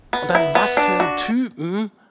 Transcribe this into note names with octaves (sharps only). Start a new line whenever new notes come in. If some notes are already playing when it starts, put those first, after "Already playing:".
B3
E4
B3
D4
F#4